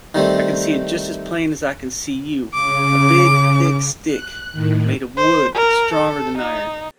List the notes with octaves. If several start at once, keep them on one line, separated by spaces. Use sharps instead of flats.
D#3 G3 A3 C4
C#3 D6
F#6
A2 D#3
C5
A#4
A4
D#4